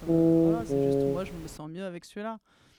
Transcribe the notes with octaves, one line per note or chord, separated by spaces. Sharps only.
E3
C#3